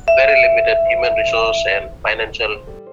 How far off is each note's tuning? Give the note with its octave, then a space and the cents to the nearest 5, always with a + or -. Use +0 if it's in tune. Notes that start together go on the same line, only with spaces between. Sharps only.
E5 +15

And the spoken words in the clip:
very limited human resource and financial